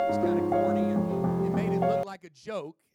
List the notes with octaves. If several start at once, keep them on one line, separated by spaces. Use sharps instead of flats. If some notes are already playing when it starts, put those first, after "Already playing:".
Already playing: C#5 F5
G#2
F3
G#2
G#3 C#5 F5
G#2
F3
F2
C3
F2
G3
F2
C3
C#5 F5